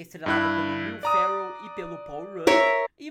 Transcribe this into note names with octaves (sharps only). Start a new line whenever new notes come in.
G2 E4 F#6
D5 A#5 D#6
A#4 C#5 E5